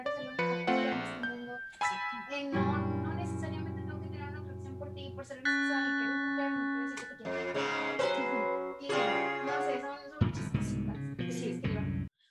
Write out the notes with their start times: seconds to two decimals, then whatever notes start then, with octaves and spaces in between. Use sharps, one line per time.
0.06 D5
0.38 F3 B4 C#7
0.67 A3 C4 F4 C5 F#5
0.92 A#1
1.23 G6
1.81 G#5 B5 E6 A6 B6
2.52 F#2 A#2 G3 C#4 E4
5.45 C#4 F#6 A6 B6
7.25 F2
7.54 G#2 C#3 G#3
7.99 F#3 B3 C#4 B4 C5
8.89 C#3 E3 G3 F4 G#4
9.47 C#5 F#5
10.21 F#2 A#2 D3 F3
10.32 G1 F2
10.54 C2 G#2 B2 D3
10.94 C#3
11.19 B2 F3
11.64 C2 F#2 A2 D3